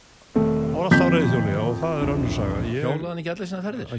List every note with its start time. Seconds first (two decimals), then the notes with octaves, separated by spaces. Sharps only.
0.36 E1 D#3 A3 C4
0.91 F2 D3 D#3 A#3 G6 B6
2.02 B1 E2 D4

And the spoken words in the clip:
hann var alltaf á reyðhjóli og það er önnur saga. Ég, hjólaði hann ekki allir sína ferðir?